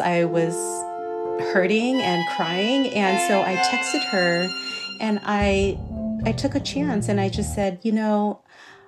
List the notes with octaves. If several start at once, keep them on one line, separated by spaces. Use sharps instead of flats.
F4 A4
G#5 B5
B4
F4 A4
C5 F#5
F6
D2
D1
A3
E1
G#2
G3
F3
A#2
D#2